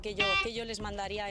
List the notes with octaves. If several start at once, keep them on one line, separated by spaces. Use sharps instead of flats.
G4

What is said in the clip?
que yo, que yo les mandaría